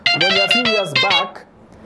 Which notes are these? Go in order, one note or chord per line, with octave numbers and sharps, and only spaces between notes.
F5
G5
E5
F5
F5
E5
C5
C#5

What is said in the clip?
Mwenye a few years back